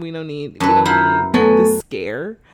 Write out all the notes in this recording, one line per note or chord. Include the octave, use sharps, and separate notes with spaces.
F#2 A4 B4 F#6
E4 F4 C5 F#5 A#5
F#3 A3 B3 F#4 A4 G#5